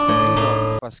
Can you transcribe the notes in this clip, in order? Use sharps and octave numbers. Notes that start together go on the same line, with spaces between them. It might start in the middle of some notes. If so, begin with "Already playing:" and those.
Already playing: D4
A2
A2 D#4